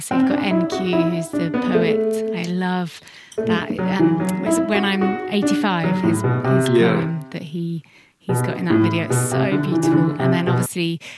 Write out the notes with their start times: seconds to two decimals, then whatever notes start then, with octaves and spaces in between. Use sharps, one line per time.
0.11 C4
0.30 D4
0.51 E4
0.72 F#4
0.93 E4
1.33 D4
1.54 B3
1.75 A3
3.38 A3
3.79 F#3
3.99 E3
4.20 F#3
4.46 E4
4.75 F#4
5.01 F#4
5.42 D4
5.84 F#3
6.03 A2
6.24 B2
6.44 C3
8.29 B2
8.70 A2
9.10 B2
9.31 C3
9.52 D3
9.72 E3
9.83 E3
9.92 D3
10.19 C3
10.47 B2